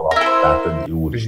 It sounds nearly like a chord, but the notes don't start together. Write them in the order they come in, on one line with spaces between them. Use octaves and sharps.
A#4 E4 A4 C5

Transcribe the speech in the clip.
Tehát, hogy úr.